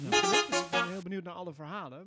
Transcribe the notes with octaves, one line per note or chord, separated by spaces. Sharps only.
F4 G#4
G4
F4 G#4
C#4 F4
A#3 C#4